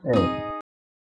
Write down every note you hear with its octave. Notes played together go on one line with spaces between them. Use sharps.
C4 D#4 G#4 D#5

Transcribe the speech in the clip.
É.